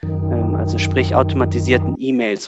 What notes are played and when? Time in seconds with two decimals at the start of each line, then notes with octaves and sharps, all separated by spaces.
0.03 F#2 D#3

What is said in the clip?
Ähm, also sprich automatisierten E-Mails.